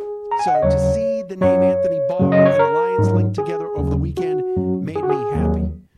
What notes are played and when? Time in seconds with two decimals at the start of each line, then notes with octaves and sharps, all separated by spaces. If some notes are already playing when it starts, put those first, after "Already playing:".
Already playing: G#4
0.31 A#5
0.39 G#5
0.47 F#5
0.55 D#5
0.62 D#2 C#3 F#3 C#5
1.41 F#2 F#3 C#5
2.20 F#2 C#3 F#3
2.32 D#5
2.45 C#5
2.59 A#4
2.98 G#2
3.04 F#3
3.38 G#4
3.78 D#2 C#3 F#3
4.17 F#4
4.57 F#2 F#3
4.96 G#4
5.03 F#4
5.09 G#4
5.35 D#2 D#3 F#3